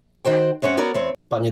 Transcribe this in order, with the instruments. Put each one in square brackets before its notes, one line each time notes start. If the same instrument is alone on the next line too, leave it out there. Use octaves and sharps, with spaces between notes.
[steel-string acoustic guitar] D#3 F#4 C5 G5
F#2 C4 C#4 C#5 F#5
B3 F#4 A#4 C#5 D5
E2 C4 C#5